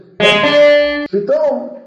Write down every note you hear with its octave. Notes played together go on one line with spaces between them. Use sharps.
G#3
G#3
D4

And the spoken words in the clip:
כן? פתאום